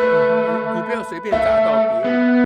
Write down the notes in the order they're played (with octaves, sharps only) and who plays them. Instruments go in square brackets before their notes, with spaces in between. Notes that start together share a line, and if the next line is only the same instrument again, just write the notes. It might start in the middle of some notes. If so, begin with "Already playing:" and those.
Already playing: [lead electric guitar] A3 [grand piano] B4
[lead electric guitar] A3 [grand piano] E5
[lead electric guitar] B3